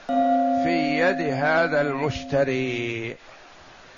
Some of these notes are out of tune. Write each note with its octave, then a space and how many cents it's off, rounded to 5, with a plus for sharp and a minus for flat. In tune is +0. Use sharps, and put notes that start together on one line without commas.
C4 +0 C#5 +0 F5 +0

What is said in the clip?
في يد هذا المشتري.